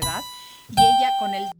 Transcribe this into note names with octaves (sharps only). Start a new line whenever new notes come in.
B5
G5